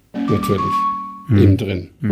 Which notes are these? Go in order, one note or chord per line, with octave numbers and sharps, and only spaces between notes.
G3 A#3 C#4
D6
D6
C#6
C#6
G3 C4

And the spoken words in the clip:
Natürlich. Mhm. Innen drin, mhm.